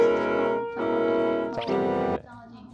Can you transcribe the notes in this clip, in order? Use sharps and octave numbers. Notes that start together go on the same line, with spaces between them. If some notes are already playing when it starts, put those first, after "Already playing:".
Already playing: B2 G#3 C#4 E4 A#4
B2 G#3 C#4 E4
F2 C3 E3 G3 B3